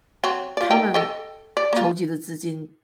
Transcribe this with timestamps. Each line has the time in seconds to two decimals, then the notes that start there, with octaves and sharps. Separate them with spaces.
0.24 F#3 C4
0.57 F4 D5
0.70 A#3 D#4 G5
0.94 A4 D#5 G5
1.57 D5
1.73 A#3 F4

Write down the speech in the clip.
他们筹集的资金。